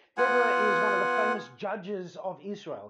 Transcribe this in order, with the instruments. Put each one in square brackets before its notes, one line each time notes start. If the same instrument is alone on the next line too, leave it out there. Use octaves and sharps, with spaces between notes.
[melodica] B3 F4 F#5 G#5